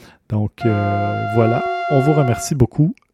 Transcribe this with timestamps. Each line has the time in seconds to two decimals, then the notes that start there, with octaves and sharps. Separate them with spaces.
0.62 F3 F5
1.33 F#4
1.88 F#4